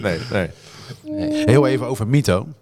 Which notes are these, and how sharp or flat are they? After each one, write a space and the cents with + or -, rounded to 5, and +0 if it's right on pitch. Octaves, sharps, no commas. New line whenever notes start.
D#4 -45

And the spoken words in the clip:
Nee, nee. Nee. Heel even over Mito.